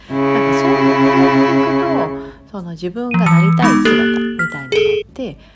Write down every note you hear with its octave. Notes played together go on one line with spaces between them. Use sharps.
C#3 E4
F3 D#7
E3 E6 C#7
G#3 B3 D#4 B5 D6
A#3 G4 A4 F#6 A6 F#7
F6 B6
G#4 A4